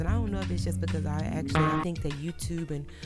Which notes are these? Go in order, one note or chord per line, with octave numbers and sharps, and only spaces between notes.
F#2
C#3
D#3